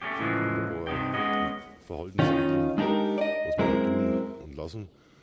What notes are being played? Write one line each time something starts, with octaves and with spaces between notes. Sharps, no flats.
A3 A#3 C#4 G4
A2 C#3 E3 F3 G#3
G2 C3 D#4 G5
G#3 B3 C#4 D#5
D#3 C#4 D#4 F4
G#3 D4 D#4 G4 A#4
D5 D#5
F#2 G#3 C4 E4 A#4